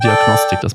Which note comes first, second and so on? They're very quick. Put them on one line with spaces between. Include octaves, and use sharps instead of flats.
G5 D5 A4